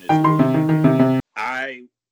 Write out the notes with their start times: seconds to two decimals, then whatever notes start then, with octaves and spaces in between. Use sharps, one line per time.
0.09 D#3 G5
0.24 D#3 C6
0.39 C3
0.54 D#3
0.69 D#3
0.84 C3
0.99 C3